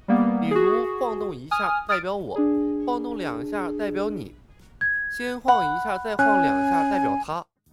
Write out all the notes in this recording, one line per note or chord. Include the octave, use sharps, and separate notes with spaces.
G3 A#3 B3
F#4 G#4
G#5 D#6 F6
D#6 F6 A6 D7
D4 G#4
G#6
F#5 B5
C#4 G#5 F#6